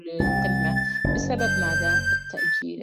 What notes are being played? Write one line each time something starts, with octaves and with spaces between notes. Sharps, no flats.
C2 A6
F#1
G6
A6